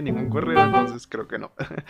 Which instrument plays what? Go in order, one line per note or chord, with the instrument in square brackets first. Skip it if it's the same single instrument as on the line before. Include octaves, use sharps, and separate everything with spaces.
[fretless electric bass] B2 F#3 A3
A2
F#3 B3
[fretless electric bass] A2 [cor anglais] G4
[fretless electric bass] F#3 B3 [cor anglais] G4